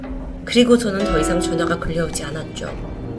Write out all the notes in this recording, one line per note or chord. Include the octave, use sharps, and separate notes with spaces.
E4 F#4 C#5